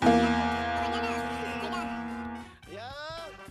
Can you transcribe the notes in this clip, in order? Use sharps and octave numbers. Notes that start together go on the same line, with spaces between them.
E2 A#3